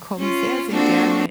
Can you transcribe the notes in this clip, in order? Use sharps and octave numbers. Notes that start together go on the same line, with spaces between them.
C#4 F4
A#3 C4 D4 F4 F#4 A4